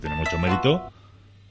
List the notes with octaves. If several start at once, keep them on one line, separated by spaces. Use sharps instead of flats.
A5
E5
B3 F4 F#4